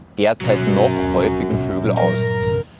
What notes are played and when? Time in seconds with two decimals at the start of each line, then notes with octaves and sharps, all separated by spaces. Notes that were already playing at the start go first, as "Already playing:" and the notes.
0.41 G2 B2 F#3 C#4
0.96 D#1 B3
1.14 D4
1.50 G2 A#2
1.97 A#4
2.43 D3 C#4